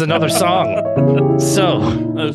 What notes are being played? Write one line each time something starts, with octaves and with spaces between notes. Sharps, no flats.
G#2 E3 C#5
D#5
E5
D#5
E5
E5
D#5
C#5
E2 C#3 E3 C#5
G#4
G4
E4
E4
D#4
E4
D#4
A#2 E4
D#4
E4
D#4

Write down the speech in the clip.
another song. So Those with